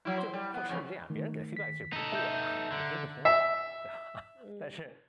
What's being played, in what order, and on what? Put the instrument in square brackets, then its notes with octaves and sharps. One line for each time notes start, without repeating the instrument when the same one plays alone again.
[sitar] F#3 E4
C5
G3
B3
F2 C#3 E3
[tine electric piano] D#3 A3
B6
[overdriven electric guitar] D#4 A4
[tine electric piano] E5 G6
[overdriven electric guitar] D3
[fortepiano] E5